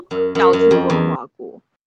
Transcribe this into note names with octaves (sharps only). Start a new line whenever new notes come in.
F#2
F#2
F#2
F2
E2